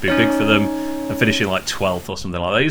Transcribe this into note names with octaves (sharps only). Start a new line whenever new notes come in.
C#4 D#4 C#5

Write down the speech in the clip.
be big for them, and finishing like 12th or something like that.